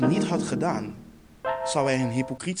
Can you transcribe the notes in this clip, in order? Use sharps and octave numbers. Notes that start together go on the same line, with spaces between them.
D#3 G3 A3 A#3 D#4 F4
C5 E5 A5 A#5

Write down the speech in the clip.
niet had gedaan, zou hij een hypocriet